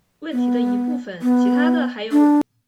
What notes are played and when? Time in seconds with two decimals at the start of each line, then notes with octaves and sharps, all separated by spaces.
0.33 B3
1.22 B3
2.12 D4